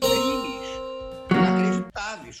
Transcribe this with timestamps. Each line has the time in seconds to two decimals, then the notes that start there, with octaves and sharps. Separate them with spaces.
0.02 C4 A#4 A#5
1.31 F#3 A#3